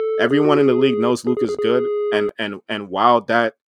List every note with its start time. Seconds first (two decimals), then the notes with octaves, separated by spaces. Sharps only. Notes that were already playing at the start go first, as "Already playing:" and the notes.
Already playing: A4
0.31 G#4
0.45 F#4
0.59 G#4
1.27 G#4
1.37 G#4
1.48 G#4
1.59 G#4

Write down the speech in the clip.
everyone in the league knows luke is good, and and and while that